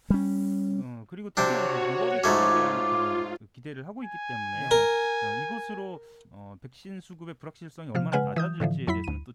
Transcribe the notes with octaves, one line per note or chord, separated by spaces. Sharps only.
G3 C#4
C3 C4 D4 F#4 C#5
G#2 A3 C#4 F4 D6
G#5
A#4
C3 F3 F6
C#3 G#3 B4 F#5 G#5 F6
E3 D#6 G6
A2 D3 E3 F3
F2 F#3 E4 B5 B6
D2 D#7